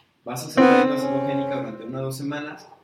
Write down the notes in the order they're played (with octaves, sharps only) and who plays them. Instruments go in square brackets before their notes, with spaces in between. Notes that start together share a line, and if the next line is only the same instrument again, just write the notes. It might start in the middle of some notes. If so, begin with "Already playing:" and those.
[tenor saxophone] B3 [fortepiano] C4
[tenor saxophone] C#4